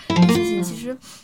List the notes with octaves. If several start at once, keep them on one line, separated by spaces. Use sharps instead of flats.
E4
F3
F4
A#3
F4